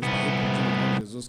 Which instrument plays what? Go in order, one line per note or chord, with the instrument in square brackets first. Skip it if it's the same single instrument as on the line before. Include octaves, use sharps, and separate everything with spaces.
[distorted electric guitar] C2 B3